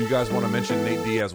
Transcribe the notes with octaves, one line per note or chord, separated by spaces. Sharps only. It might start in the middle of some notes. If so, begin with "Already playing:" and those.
Already playing: A4
G2
E3 B3